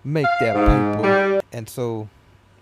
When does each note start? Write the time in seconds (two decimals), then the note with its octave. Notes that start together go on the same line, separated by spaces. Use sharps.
0.23 F5
0.54 G#2
1.03 G3